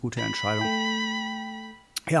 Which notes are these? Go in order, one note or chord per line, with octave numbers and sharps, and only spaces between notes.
B5
A3 G5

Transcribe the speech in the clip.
gute Entscheidung. Ja,